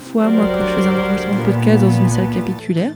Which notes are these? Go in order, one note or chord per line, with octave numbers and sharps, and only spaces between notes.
F#3 F#4 G4 A#4 C5 D5
A#2 B3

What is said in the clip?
fois, moi, que je faisais un enregistrement de podcast dans une salle capitulaire.